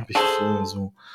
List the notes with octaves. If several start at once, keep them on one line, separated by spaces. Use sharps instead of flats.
G#4 A4 C5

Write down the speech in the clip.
Habe ich äh, so